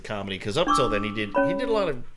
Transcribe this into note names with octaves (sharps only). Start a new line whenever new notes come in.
D4 C#6 D6 E6
C#4 C#5 B5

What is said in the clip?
comedy. Because up till then, he did he did a lot of